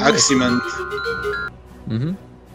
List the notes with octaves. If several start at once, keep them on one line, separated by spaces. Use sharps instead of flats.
A#4 C6
C#6
G#4 D#6
F6
F#4 F#6
F4
F#4
G#4
F6
A#4 F#6
G#4
F6 G#6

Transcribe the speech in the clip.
Aximand. Ujú.